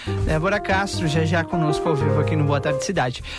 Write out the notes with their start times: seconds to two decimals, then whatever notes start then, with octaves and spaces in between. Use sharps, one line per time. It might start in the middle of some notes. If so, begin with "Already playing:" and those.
0.07 G2 G4
0.39 F4
0.48 G4
0.56 F4
0.71 F2 D#4
0.93 G2
0.96 D#4
1.04 F4
1.15 G2
1.36 D#4
1.52 F4
1.68 G4
1.85 G#4
2.01 G#2 A#4
2.08 C5
2.15 A#4
2.66 C5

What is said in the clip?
Débora Castro, já já conosco ao vivo aqui no Boa Tarde Cidade.